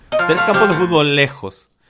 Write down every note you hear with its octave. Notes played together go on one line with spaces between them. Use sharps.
D#5
F3 F5
A3 F5
F3 G4
A2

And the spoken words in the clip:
tres campos de fútbol lejos,